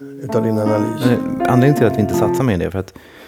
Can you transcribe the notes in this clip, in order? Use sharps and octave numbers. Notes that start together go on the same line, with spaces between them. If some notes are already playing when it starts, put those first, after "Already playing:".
Already playing: C#3
A3
D#4
C4
F4
C3
F3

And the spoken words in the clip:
utav din analys. Men anledningen till att vi inte satsar mer är det för att